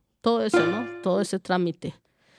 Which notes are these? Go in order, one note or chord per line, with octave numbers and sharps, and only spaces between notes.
F4 D5